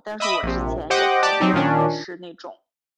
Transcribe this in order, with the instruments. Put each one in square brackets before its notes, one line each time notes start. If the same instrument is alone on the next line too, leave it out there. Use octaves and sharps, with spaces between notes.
[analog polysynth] D#5 E5 B5 D6 D#6
A#1 C3
G4 C5 D#5 F#5 G5 D6
G4 D5 A5 D6
F#3 C4 D#4
A#2 D#3 C#4 D4